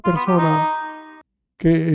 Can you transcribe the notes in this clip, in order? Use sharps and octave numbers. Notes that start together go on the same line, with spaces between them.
F4
B3
G4
D#4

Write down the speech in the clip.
persona que